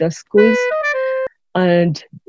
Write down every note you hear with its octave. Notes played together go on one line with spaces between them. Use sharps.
B4
D#5
D5
C5